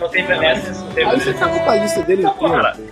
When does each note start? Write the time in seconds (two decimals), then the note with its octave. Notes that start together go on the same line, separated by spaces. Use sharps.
0.16 D2 C3 F#3 D4
0.57 G2 F#3
0.96 D2 C3 F#3 F#4
1.36 F#2 D3 F#3 E4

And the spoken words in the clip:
Não tem tem Aí você acabou com a lista dele Cara, inteira.